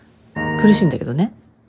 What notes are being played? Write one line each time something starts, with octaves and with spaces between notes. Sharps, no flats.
D#2 G#2 A#5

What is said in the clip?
苦しいんだけどね。